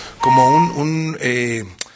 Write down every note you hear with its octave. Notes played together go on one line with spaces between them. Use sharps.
A#5